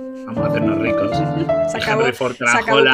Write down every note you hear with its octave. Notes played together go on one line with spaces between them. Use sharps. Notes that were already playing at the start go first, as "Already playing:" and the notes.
Already playing: C4
E2 D3 D4
E4
D5
E2 D3 F5
E5
D3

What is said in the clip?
vamos a hacernos ricos. se acabó, Henry Ford trajo la...